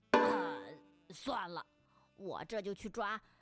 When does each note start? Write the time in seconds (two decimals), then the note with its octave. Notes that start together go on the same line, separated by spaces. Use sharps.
0.14 D4 B4